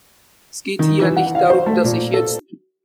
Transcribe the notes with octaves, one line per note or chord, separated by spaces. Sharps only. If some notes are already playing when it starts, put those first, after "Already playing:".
D#3
E3
F#5
F5
C5
A3
A#2
A4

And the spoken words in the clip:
Es geht hier nicht darum, dass ich jetzt